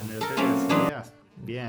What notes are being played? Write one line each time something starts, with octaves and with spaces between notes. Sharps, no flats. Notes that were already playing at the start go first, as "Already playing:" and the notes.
A4 A#4
F#3 A3 A#3 C4 C#4 F4
E3 F#3 D4 D#4 F4 B4